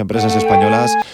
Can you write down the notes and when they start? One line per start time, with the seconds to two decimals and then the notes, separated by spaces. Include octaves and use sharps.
0.14 A3 F#5
0.30 F#5
0.45 G5
0.60 G#5